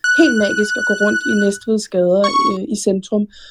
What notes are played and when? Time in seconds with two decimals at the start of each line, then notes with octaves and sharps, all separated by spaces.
0.04 F#6
2.24 C#6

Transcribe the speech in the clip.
Helt magisk at gå rundt i Næstveds gader øh, i centrum